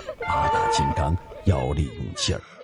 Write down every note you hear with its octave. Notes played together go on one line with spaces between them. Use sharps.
F5 A5
D5
D5
A#4
A#4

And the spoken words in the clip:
八大金刚腰力用劲儿，